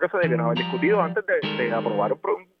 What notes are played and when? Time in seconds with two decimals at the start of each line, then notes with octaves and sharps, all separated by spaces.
0.23 E3
0.56 F3 G3 D5 A#5
1.43 D#3 G3 G#3 A4 A#4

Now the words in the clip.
que se debieron haber discutido antes de, aprobar un, un